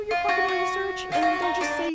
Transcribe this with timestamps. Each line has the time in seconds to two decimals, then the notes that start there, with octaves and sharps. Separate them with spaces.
0.11 F4
0.29 F#4
0.48 F#4
1.12 F4
1.22 F#4
1.42 D#4
1.61 D4